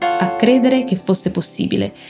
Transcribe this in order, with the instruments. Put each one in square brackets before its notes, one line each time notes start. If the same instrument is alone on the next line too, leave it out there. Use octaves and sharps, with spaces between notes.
[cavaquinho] F4 A4 C#5 F#5